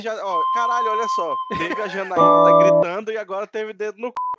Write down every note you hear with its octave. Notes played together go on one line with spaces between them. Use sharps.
C6
E3 D4 D6